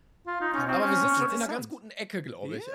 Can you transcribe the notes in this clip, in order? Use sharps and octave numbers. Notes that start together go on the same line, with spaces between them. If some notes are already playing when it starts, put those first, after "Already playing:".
F4
D#4
C#4
C4
C#4